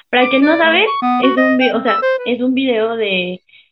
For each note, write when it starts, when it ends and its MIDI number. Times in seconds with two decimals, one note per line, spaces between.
0.21 0.39 86
0.42 0.59 74
0.63 0.79 57
0.87 0.99 85
1.02 1.20 59
1.23 1.34 66
1.37 1.54 75
1.61 1.71 79
1.72 1.83 60
1.87 2.02 88
2.02 2.15 72
2.18 2.28 71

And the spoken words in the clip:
Para quien no sabe, es un video, o sea, es un video de,